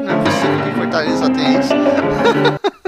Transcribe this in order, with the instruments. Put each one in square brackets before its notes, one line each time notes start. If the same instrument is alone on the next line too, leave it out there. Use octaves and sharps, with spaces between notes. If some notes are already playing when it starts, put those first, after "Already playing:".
Already playing: [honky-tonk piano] C#4
[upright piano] D3 F3 A3
G#1
G2 D3 G3
A#1
A#2 G3
F1
F2 C3 E3 G#3
[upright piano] E1 [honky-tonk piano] C4
[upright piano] E2 C#3
[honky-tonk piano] C4
[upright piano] C#2 [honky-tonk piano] C#4
[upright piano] B2 G3 [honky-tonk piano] D4
[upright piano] G2 [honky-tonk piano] C#4
[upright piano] D3 F3 G#3
[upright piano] D2 [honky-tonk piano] C#4
[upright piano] D3 G3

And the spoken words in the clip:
Não é possível que em Fortaleza só tenha isso.